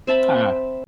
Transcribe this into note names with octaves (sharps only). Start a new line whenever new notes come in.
C4 E5 A5 B5